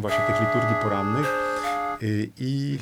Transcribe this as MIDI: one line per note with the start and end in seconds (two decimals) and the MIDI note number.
0.09 1.94 62
0.09 1.94 68
0.09 0.83 76
1.23 1.58 72
1.63 1.92 77